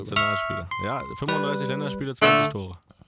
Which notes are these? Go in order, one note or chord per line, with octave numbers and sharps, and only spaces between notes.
E5 C#6 F6
C6
G3 B4
D3 A3 E6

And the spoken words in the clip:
Nationalspieler. Ja, 35 Länderspiele, 20 Tore.